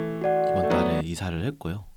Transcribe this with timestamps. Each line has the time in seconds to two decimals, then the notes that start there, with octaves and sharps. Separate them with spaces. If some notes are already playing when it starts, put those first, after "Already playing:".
Already playing: E3 A3
0.21 F#4 D5 F#5
0.63 A3
0.70 F#3 B3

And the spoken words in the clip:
이번 달에 이사를 했고요.